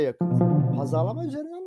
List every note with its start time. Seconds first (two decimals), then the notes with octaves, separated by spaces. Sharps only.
0.21 F3
0.31 B2
0.41 F3
0.51 D3
0.60 B2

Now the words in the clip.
yakınız. Pazarlama üzerinden